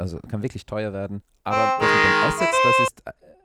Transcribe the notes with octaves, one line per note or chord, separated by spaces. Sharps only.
C4
D#3 G#3
E4
C5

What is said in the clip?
Also kann wirklich teuer werden. Aber das mit den Assets, das ist äh,